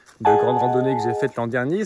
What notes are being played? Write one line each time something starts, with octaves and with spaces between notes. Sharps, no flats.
G#4 D#5 F#5 G#5 A5